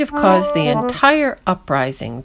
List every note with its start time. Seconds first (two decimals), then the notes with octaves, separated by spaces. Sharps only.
0.12 D4
0.27 E4
0.39 D4
0.65 B3
0.72 A3
0.80 B3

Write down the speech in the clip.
have caused the entire uprising